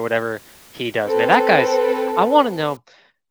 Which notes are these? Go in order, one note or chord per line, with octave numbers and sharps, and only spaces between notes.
C4 A4 B4